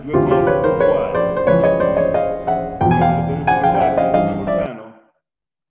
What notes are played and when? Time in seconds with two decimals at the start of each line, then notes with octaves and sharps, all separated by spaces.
0.14 D2 C3 E3 F4 G4
0.31 F4 G4
0.47 B4 C#5
0.64 A#4 C5
0.80 B4 C#5
1.15 C5 D5
1.37 C5
1.47 C#2 C#3 E3 B4 C#5
1.64 C#5 D#5
1.80 C5 D5
1.97 C#5 D#5
2.14 D#5 F5
2.47 E5 F#5
2.81 E2 B2 G5
2.91 G#5
3.01 F5 G5
3.47 F#5 G#5
3.63 F5 G5
3.75 G5
3.80 E5 F#5
3.97 D#5 F5
4.14 G2 E3 D#5 F5
4.47 D5 E5